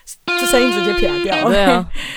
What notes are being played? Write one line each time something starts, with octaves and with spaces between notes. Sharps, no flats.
F4
D#4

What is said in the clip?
就声音直接撇掉，对啊，